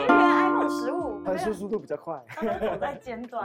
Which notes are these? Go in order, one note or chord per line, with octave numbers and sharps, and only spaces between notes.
D4 F4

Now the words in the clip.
支援 iPhone 十五， 传输速度比较快，它们走在尖端。